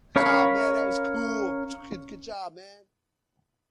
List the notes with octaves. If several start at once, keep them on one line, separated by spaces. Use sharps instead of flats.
C#4 A#4 C#5 F5 B5